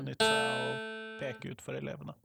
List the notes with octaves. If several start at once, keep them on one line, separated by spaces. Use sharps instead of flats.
A3